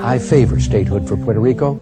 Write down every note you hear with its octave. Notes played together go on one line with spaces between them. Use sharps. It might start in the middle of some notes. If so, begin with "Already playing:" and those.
Already playing: G3
A#3
C2
B2
G3
C4
C3
E3
A3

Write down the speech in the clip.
I favor statehood for Puerto Rico.